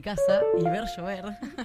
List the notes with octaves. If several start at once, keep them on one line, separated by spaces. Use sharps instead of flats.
C#5
D5
A4
F4
F5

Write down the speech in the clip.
casa y ver llover.